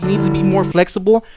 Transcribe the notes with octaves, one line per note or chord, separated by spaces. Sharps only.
D3 F#3
E3 G3